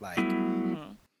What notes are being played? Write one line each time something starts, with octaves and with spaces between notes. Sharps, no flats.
F#3 G3 A3 B3 E4